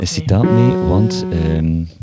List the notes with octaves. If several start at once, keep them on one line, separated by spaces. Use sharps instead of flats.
F#3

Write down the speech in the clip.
Een citaat mee, want ehm,